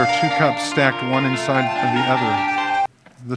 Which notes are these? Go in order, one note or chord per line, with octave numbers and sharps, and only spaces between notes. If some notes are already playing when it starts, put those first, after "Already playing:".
Already playing: D4 F5
A#4
D4
D4
F4
A#4
F4
A3
F4 G5
A5
D4 G5
A5
A#4 G5
A5
D4
G5
G4 A5
G5
C5 A5
G5